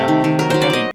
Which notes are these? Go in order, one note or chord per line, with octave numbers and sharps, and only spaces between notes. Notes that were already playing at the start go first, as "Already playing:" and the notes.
Already playing: C3 A3
D#3
D#3
F#3 A#4
F#3 C5
D5
F#3 D#5